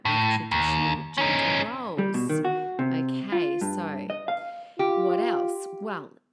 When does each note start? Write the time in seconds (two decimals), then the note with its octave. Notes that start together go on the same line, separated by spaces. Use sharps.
0.05 A2
0.52 D#2
1.18 C#4 D#4
1.98 G3
2.14 B2
2.29 D#3
2.45 F#4
2.79 C3
3.32 F4
3.61 G2
4.10 D#5
4.28 F5
4.79 F4 G4